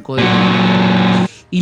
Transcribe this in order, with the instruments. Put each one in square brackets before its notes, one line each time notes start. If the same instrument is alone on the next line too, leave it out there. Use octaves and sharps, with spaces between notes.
[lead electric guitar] A#2 F#3